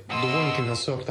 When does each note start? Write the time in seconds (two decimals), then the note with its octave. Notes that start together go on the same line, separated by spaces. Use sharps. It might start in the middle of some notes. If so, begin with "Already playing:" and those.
0.11 B3 D#5 C6 E6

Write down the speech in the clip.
då var det någonting han sökte.